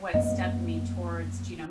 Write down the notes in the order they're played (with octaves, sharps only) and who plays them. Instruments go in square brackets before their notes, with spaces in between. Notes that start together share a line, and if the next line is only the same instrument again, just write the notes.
[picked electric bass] F#2 A#3 B3 [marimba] D#5